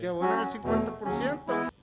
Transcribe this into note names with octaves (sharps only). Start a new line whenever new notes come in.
F#3 C#4 F#4
E2 B2 A3
D#2 C#3 F#3 C#4
E3 G#3 B3 E4